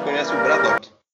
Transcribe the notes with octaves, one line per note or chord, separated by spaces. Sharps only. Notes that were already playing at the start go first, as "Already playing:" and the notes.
Already playing: C#3 E3 G3 A#3
A#4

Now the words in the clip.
conhecem o Braddock.